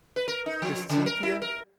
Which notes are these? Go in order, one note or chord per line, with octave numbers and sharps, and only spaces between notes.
B4
A#4
D#4
F3
C#3
A#4
E4
A#4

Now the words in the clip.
Das zieht dir